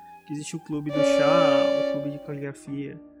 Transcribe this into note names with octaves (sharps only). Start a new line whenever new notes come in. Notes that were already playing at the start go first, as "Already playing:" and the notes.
C#4 D5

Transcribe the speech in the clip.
Que existe o clube do chá, o clube de caligrafia.